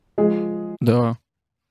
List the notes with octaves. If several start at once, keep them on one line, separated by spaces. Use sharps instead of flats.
F3 G#3 G#4